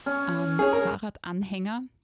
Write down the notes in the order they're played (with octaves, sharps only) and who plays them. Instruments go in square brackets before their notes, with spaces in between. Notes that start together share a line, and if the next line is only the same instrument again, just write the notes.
[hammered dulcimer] C#4
[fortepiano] G#4 C#5
A#4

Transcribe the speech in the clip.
ähm, Fahrradanhänger,